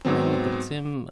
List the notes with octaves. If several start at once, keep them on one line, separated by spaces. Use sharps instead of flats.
G#2 F#3 B3 C4